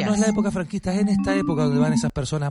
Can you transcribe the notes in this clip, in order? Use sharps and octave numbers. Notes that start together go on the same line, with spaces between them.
G3
G#3
A3
G3
G3
C#4
D4
B3
B3
A#3
A3
A#3